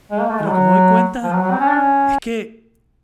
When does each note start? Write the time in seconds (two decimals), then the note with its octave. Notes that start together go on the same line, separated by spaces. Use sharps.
0.11 G#3
0.21 A#3
0.30 A3
0.39 G#3
0.44 G3
0.49 F#3
1.24 F3
1.33 F#3
1.43 F#3
1.51 C4
1.60 C#4
1.68 D4
1.76 C#4